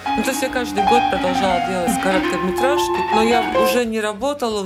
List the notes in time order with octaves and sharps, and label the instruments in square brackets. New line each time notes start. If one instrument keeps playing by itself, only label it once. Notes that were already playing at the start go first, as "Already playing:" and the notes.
[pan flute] C#4 [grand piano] G#5
[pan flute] E4
D#4
D4
[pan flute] D4 [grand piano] G5
[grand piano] G#5
G5
[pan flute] C#4
C4
[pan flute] B3 [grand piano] G5
[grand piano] F#5
F5
[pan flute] C4 [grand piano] G5
[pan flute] C#4
D#4
F4
[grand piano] G#5
A5
[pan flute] F#4 [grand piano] A5
[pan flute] F#4
[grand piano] G#5
[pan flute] F4
[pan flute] E4 [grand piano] F#5
[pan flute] D#4
[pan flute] E4 [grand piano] C5